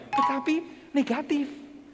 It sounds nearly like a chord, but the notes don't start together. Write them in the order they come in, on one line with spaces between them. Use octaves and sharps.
G#5 C#6 B5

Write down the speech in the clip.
tetapi negatif.